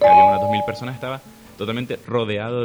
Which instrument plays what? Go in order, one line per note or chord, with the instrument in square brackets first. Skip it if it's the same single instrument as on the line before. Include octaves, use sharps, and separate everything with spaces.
[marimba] D5 G#5